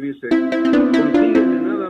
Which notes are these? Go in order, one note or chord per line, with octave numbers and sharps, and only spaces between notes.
C4 E4
C4 E4
C4
B3 D4
C4 E4
D4 F4
C4 E4